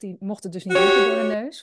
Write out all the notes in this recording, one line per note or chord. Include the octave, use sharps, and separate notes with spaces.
F#4 G4 C#5